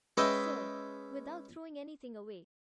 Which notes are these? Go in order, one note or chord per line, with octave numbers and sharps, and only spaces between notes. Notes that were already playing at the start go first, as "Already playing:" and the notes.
G#3 C#4 B4 D#5 E5 G5